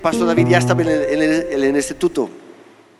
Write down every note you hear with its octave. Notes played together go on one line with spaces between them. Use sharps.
A#3
B2
C5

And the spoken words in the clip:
pastor David ya estaba en el, instituto